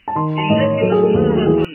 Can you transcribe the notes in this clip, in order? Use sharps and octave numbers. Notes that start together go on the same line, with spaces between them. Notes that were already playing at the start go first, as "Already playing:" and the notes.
A5
D#3 C6
A5
A1 D#5
C#5
F#3 A4
G#4
A4
D#2
F#4
E3 G#4